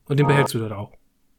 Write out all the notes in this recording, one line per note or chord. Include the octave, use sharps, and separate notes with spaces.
G#2 F3 A#3 D#4 G#4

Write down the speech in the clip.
Und den behältst du dann auch.